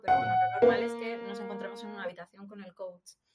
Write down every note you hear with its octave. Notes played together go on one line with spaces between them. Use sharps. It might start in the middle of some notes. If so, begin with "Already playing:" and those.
F#5
A#3